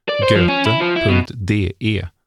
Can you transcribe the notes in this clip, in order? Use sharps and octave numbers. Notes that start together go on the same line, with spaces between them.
D5
C5
F3
C#4
E4
F3
E4
B2